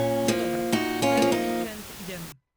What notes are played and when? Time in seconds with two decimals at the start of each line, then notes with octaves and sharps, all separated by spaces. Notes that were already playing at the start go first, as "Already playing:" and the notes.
Already playing: A#2 C#4
0.28 F3 A#3
0.72 A#2 D#4 F#4
1.02 C#4 F4
1.17 F3 A#3
1.32 D#4